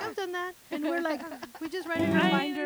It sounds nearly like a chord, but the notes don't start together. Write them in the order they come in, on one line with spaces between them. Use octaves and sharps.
C#4 E4 G3 E3 F#3